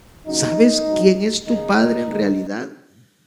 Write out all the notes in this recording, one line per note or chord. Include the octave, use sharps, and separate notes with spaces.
D#2 C#3 F#3 D#4
G#2 F#3
D#2 C#3 G#3 D#4
G#2 D#3 G#3